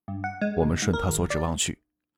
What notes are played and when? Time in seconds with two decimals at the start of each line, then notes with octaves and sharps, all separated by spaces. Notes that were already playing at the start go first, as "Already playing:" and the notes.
0.08 G2
0.24 F#5
0.41 G#3
0.62 B2
0.82 G#2
0.93 A#4
1.09 G#1
1.30 D5